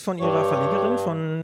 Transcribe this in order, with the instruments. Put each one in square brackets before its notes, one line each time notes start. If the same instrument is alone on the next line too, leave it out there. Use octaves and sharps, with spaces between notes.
[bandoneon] G2 [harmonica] G4 C#5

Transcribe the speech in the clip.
von Ihrer Verlegerin, von